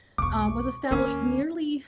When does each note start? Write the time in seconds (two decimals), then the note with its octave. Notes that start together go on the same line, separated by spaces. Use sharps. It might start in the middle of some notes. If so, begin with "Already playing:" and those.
0.18 B1 E2 C#6 D6
0.91 D#2 A#3 C#4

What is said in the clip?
um, was established nearly